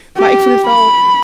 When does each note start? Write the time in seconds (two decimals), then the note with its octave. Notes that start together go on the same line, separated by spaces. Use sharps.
0.17 G4
0.66 B5